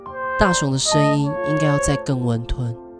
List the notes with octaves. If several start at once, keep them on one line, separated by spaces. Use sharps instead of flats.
C5
D#5
C#5